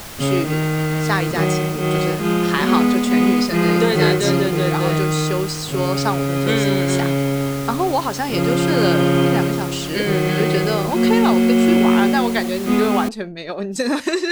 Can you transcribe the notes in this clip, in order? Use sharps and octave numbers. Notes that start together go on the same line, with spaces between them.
C#3
D#3
D#3 F#3
D#3 F#3
F3 G#3
G#3 B3
G#3 B3
F3 G#3
D#3 F#3
C#3 F3
D#3
C#3
C#3 F3
D#3 F#3
F#3 A#3
G#3 B3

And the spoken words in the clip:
去下一家青旅，就是还好，嗯就全女生的一对家青旅，对对对对然后就休息说上午先休息一下。嗯嗯 然后我好像也就睡了一两个小时，我就觉得 OK 了，我可以出去玩了。但我感觉你就完全没有，你真的是